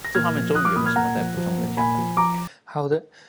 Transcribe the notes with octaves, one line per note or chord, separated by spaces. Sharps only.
A#6
A#2 F6 G#6
F3
F3 D#6 F#6
D6 F6
A#2 B5 D#6
F6 G#6
A#2 F#5 A#5
F3
F3
A#2
A#2 G#5 B5
F3
F3 A#5 D6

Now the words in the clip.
这方面周宇有没有什么在补充分享的？好的，